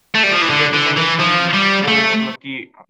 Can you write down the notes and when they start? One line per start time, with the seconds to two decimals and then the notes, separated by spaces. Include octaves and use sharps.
0.14 A3
0.23 G3
0.32 F3
0.42 E3
0.49 D3
0.73 D3
0.97 E3
1.19 F3
1.53 G3
1.88 A3